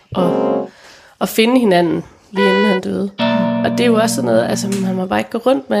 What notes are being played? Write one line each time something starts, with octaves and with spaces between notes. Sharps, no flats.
C#3 F#3 G#3 A#3 C4
B4
B1 A#3 D5 E5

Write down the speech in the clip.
at, at finde hinanden, lige inden han døde. Mm. Og det er jo også sådan noget, altså man må bare ikke gå rundt med